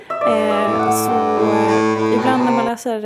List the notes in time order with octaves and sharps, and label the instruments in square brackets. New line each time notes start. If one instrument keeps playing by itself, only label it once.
[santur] E5
[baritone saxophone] G2 [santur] D5
[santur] E5
[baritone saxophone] A2
[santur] F#5
[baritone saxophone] G2 [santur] G5
[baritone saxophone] A2
[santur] A5
[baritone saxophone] A2
[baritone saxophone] A2 [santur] B5
[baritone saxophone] B2 [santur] G5
[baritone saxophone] A2 [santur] A5
[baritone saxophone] B2
C3